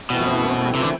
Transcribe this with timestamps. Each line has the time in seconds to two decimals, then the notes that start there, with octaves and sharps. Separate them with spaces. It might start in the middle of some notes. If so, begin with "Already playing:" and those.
0.10 F#2 B2 E3 A3 C4 E4
0.75 C3
0.83 D3